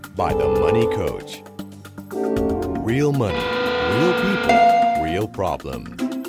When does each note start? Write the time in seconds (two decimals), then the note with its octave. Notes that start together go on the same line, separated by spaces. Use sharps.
0.20 B3 C4 D4 G#4 A4 B4
2.12 A3 C#4 D#4 F#4 G4
2.54 F#2 F4
3.30 A#3 B4
4.49 F5